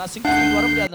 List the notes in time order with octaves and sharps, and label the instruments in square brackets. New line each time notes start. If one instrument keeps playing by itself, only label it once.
[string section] D#2 A3 G6 [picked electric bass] D4 [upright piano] F#5 [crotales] C7